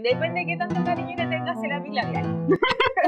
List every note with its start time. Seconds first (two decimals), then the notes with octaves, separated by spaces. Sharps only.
0.11 B2 F3
0.27 F3
0.42 E3
0.58 G#3
0.70 E3
0.75 F3 B3
0.85 C3
0.95 B2 C4
1.17 B2 B3
1.38 B3
1.54 A3
1.70 F3
1.87 G#3
2.02 B2 E3
2.15 G#2
2.24 A2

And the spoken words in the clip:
Depende de qué tanto cariño le tengas el lápiz labial.